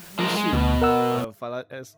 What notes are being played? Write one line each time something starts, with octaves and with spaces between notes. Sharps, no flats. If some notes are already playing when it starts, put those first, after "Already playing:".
F3 G#3 A#4
G#3
D2 B2
A#4 F#5 E6